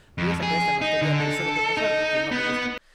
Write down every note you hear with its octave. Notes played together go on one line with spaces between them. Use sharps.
F2
G#4
D#4
D3
A4
D#4
B3